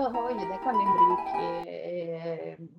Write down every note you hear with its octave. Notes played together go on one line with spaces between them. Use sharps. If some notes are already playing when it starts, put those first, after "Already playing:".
E4 A#5
G4 A#4
E4 A#5
B5
G4 A#4 B5
B5
E4 A5
G#5
G5
G4 A#4 G#5